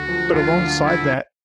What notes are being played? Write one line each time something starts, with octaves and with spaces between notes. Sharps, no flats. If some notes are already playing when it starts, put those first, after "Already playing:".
Already playing: D2 F#4
F3
D2 F4
D3
F3 E4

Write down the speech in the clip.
But alongside that,